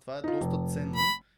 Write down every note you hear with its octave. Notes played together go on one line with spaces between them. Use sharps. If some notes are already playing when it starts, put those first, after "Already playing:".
D#4 F4
F1
B5